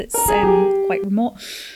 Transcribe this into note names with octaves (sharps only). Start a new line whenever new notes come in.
A#4
G#4
G4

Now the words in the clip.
It's um, quite remote.